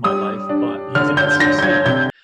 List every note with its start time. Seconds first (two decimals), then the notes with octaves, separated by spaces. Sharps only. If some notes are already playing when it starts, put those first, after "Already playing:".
0.04 G3 D#6
0.49 D4
0.95 D3 F6
1.17 G6
1.40 D4 A#6
1.59 G6
1.63 G#6
1.86 C3 G6